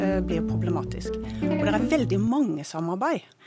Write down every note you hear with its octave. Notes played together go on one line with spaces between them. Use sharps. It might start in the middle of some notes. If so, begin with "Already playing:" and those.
Already playing: F#3 D4
B1
A3
A2
F#3
B1
A3
A2
F#3 D4
D#4
A#1 D4
B3
A#2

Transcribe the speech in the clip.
blir problematisk. Og det er veldig mange samarbeid.